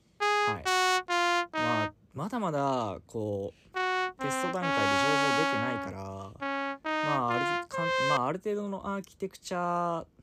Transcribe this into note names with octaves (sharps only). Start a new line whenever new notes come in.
G#4
F#4
F4
D#4
F#4
C4
C#4
C#4
D#4
F4
C5